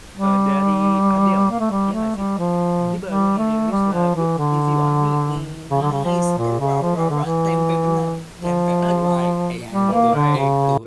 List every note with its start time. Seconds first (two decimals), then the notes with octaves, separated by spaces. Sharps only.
0.16 G3
1.51 A#3
1.60 A3
1.71 G3
1.93 A3
2.16 G3
2.38 F3
3.05 G3
3.38 A3
3.72 G3
3.93 F3
4.16 E3
4.38 D3
5.71 C#3
5.82 D3
5.92 C#3
6.05 F3
6.37 A#2
6.60 C#3
6.82 F3
6.96 E3
7.10 D3
7.24 E3
8.37 F3
9.71 G3
9.93 A#3
10.15 D3
10.37 C#3